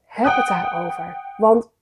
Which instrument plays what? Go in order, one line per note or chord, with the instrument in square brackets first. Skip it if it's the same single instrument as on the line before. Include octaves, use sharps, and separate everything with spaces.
[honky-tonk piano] F#5 G5 D#6 F#6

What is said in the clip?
Heb het daarover. Want